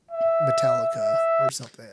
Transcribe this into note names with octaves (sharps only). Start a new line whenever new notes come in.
E5
E5